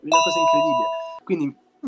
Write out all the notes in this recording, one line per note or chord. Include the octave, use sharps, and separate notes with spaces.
E5 B5 F7